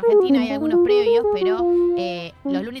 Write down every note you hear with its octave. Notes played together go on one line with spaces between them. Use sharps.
A#4
G#4
F#4
C#4
B3
C#4
D#4
F4
G#4
A#4
G#4
F#4
F4
C#4